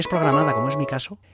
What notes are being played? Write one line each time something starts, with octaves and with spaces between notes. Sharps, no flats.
B4
E4
G#4
C#5
B4